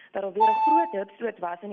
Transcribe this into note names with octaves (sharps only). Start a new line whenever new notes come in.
A5